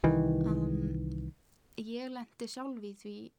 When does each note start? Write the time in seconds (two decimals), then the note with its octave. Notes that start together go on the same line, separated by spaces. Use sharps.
0.04 C2 D#3 E3